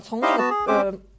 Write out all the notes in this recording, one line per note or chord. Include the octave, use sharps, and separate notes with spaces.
D#4 E4 G4 C5 D#5 F5
B3 F#4 A5
G#4
C4 C#4 G4 C5 D6